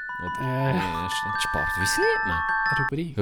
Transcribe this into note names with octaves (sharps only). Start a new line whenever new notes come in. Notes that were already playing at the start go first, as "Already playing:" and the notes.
Already playing: F#6 A6
B5
B5
A5
A5
A5
D6
A5 A6
D6
G6
D6
A6
A5
A5 G6
A5
A6
E6
C#6
A5 G6
E6 A6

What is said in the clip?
Oder? Ja, ja. Nee, das ist nicht Sparte. Wie sieht man? Rubrik.